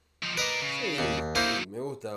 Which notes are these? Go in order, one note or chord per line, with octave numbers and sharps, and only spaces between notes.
F3 D#4
A#4 B4 D5 D#5
C#3
D#2
D3 A#3 D#4 E4 C5